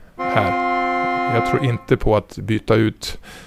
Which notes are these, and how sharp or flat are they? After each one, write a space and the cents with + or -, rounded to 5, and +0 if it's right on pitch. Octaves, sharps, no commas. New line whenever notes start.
C4 +0 F4 +25 C6 +0